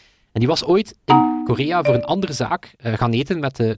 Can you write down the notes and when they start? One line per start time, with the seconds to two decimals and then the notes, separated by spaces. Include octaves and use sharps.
1.10 B3 D#4 F#5 G#5 A#5
1.85 D5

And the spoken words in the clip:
En die was ooit in Korea voor een andere zaak uh, gaan eten met de